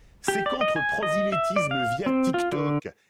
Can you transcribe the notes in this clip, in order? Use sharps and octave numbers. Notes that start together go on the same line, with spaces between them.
G4
D5
D#5
G#5
D#5
E5
D5
F5
C4
F4
D3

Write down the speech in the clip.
c'est qu'entre prosélytisme via TikTok